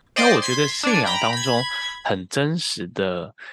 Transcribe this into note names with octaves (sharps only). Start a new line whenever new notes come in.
C5 D5 D#5 G5 A6 C7
C6 G#6 B6
D4 D5 G#6
G5 A#5 B5
B5 G#6